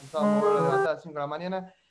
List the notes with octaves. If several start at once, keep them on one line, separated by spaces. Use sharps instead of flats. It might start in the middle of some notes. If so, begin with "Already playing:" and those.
G#3
G#4
E3
G4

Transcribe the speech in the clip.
el sábado me vuelvo a levantar a las 5 de la mañana,